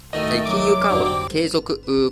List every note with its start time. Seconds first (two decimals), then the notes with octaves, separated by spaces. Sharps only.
0.13 C2 D#3 A3 F#4 A4 D#5
0.45 F#3 D6
0.90 B2 D3
1.05 C4